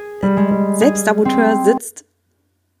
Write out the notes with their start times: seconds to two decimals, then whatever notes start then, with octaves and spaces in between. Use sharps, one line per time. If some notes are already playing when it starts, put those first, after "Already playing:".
Already playing: G#4
0.23 G3
0.37 G#3
0.51 G3
0.81 G#4
1.25 C4